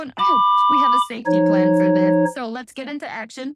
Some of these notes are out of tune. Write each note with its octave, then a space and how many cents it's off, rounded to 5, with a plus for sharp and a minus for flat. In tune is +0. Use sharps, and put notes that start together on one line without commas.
B5 +0 D6 +25
F3 -15 D#4 -5 C#5 -10